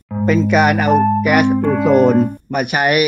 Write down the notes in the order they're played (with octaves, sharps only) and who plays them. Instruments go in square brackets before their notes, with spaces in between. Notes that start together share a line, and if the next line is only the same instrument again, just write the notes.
[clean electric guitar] G#2
[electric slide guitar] A5
C4
C#4 D4